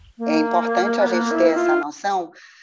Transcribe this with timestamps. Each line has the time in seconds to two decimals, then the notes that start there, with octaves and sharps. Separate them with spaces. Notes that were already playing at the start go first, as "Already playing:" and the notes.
0.18 A#3
0.99 B3
1.09 A#3
1.31 E4
1.54 F4